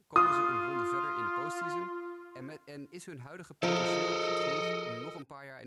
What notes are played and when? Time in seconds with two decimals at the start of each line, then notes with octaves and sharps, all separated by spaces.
0.16 F4 D#6
3.63 F3 A4 A#4 D#5